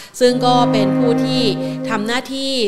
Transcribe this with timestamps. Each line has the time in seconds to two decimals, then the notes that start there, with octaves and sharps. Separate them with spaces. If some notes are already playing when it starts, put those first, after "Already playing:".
0.25 D#3 C4